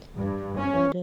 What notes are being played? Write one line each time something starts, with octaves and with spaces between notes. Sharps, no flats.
G2
C#4